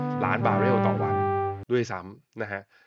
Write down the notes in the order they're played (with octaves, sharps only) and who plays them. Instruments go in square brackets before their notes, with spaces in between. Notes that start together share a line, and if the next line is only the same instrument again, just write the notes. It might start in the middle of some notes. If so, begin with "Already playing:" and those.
Already playing: [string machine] D3 [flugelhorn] B3
[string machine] A2
[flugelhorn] G3
[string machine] G2 [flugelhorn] G4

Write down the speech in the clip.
ล้านบาร์เรลต่อวันด้วยซ้ำนะฮะ